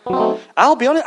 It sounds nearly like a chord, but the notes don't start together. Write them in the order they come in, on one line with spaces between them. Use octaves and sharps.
B3 F#3 C4 D#4 A3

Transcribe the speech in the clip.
I'll be honest.